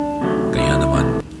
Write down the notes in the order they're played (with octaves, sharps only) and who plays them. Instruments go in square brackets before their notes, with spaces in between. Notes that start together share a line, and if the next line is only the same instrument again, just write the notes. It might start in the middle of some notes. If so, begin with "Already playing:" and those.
Already playing: [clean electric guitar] D4
C3 F#3 A3
E4
C3 E3 A3